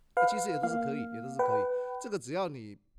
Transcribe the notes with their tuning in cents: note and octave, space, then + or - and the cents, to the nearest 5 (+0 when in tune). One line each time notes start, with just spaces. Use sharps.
B4 +15 F5 +25
A#3 -5 F5 +0
B4 +10 G5 -40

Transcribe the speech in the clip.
啊，其实也都是可以，也都是可以。这个只要你